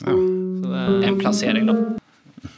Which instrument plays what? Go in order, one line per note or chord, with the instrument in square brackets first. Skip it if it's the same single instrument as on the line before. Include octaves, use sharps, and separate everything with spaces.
[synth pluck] F#3
G3
G3
G#3
A3
A#3